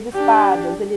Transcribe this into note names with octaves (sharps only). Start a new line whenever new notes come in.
D4 G4